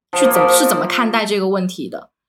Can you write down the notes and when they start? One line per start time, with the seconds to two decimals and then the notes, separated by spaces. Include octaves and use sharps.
0.13 F3
0.23 A#3
0.34 F3